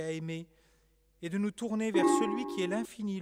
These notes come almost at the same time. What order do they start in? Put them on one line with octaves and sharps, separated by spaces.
F4 D4 G4